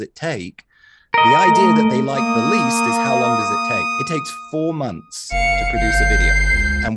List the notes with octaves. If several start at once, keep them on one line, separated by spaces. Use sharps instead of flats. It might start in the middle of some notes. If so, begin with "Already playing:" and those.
A#4 D#5
A3
A#3 D#6
F#1 F5 C#7
G1 G6 C7
C#2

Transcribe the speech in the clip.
it take? The idea that they like the least is how long does it take? It takes four months to produce a video. And